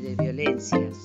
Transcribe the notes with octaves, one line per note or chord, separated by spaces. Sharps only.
D#3
E4 G4 A#4 D5
F3 C4 D#4 A4 C5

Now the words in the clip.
de violencias.